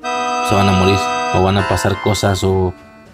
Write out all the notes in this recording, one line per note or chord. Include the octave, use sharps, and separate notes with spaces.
B3 E5 D#6 G6
E4 C5 A5 A#5 F6 F#6
C6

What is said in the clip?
se van a morir o van a pasar cosas o